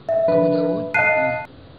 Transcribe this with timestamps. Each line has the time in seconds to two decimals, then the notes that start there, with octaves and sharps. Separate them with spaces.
0.09 E5
0.28 F3 D4 B4
0.94 D#5 F5 A5 F#6 C7 D#7